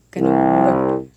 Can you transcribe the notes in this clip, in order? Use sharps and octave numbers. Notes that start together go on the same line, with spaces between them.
C2